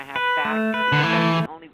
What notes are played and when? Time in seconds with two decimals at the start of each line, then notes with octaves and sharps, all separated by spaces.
0.16 B4
0.45 A3
0.74 B4
0.92 D3
1.03 E3 A3